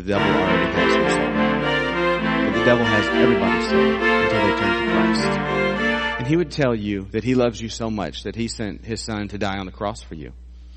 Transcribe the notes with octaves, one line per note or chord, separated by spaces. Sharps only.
D3 A3 E4 A#4
E3 A3 C4
E3 A3 C4 G4 C5
D3 F3 A#3
D3 F3 A3 C4
C4 F4 A#4 D5
F3 C4 F4 C5
E3 A3 C4 E4
C4 F4 A4 D5
A#3 E4 A#4 D5
A#3 E4 G4
A#3 F4 A4
A3 C4 G4
A#3 F4 A4 C5
A#3 E4 A#4
A#3 F4 A#4
F3 A3 E4
D3 G3 A#3
G3 A#3 F4 C5
A#3 D4 A4 D5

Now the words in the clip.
devil already has your soul. That the devil has everybody's soul until they turn to Christ." And he would tell you that he loves you so much that he sent his son to die on the cross for you